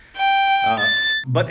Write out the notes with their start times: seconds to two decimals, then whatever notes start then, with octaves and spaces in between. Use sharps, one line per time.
0.17 G5
0.80 A6